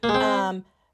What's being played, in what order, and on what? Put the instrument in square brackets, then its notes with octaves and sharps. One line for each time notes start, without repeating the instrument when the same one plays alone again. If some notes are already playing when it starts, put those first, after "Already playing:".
[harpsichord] A#3
G#3
C4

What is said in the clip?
um,